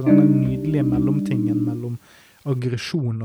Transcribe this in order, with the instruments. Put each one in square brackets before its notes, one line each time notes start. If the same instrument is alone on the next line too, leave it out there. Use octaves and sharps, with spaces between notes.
[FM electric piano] G3 D4 D#4